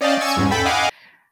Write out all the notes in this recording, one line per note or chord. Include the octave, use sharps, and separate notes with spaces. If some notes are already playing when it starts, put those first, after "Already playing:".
C#4 D5 D#5 F5 G5 A5
G#5 C#6 E6 G#6
E2 G#2 C#4
A4 G5 B5 B6
D#5 F5 F#5 G#5 D6